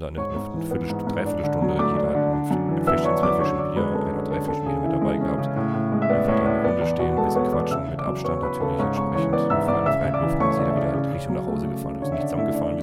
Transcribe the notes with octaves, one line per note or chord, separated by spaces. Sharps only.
G#2 C#5 C#6
G#2
E3
B3
G#2
G#2
D4
D3
F#3
A3 D5 D6
D4
D3
D4
F#2
E3
B3 E5 E6
D4 C#5 C#6
F#2 D5 D6
D3 C#5 C#6
D3 D5 D6
G#3 B4 B5
C#4 A4 A5
D3
D3 A4 A5
C#4 A4 A5
C#3 G#4 G#5
E3 E4 E5
G#3
C#4
C#3
A2
A2
G#3
E5
B3 D5
A2 C#5
A2 D5
B3 D5
E2 D5
B2 F#4 F#5
G#3 A4 A5
B3 C#5 C#6
E2 D5 D6
C#3 E5 E6
C#3
D5 D6
F#3
B3 C#5 C#6
C#6
C#3 B4 B5
C#3 A4 A5
G#2 C#5 C#6
G#2 C#5 C#6
E3 C#5 C#6
B3 D5 D6
G#2 E5 E6
G#2 D5 D6
C#3 E5 E6
C#3
D5 D6
E3
A3 C#5 C#6
C#5
C#3 D5
E5
C#3 D5
C#3
C#3
F#3
A3
C#3
C#3
D3 C#5
E5
D3 D5
A3 E4 E5
D4 D5